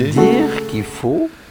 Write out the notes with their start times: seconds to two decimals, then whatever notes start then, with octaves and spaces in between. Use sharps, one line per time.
0.16 C#3 A3 F#4 A4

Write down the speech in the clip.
idées. dire qu'il faut,